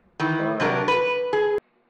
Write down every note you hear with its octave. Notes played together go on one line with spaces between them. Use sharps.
D#3 E3
C3 F#3 D4 A#4
B4
G#4